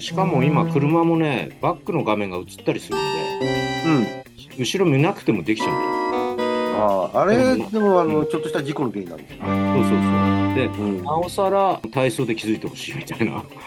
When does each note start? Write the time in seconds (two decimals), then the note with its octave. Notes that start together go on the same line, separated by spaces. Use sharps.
0.11 E3
2.92 G4 A5 A#5
3.40 C3 C#4 G5 B5
5.60 A#3 C4 D4 D#4 F#4 B5
6.12 B3
6.38 A#3 D#4 B4
7.80 G6
7.95 A#4
8.59 G#4
9.41 G2 D4